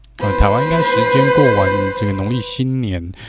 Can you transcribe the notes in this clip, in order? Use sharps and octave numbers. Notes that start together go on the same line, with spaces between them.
B4 C5